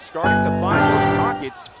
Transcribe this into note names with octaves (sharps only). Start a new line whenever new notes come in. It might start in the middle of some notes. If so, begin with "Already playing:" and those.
G1 G#5 F#6
D#1 D4 G4 F6